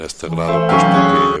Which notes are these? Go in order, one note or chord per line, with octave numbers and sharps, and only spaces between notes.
E3
A3 C5 E5 E6
F1 F#2 F5 G5 G#5 C#6 E6 B6
C#4 G#4 E6 F#6